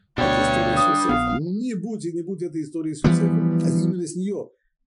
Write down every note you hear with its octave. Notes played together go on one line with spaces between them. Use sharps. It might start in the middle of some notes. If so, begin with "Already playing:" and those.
D2 B2 D4 G4 C#5
D#6
A#1 B3 F5
E3 F3 G3 B3